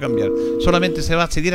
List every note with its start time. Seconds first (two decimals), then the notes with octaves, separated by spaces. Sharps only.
0.04 B3 C#4 E4 A#4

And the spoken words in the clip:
cambiar. Solamente se va a seguir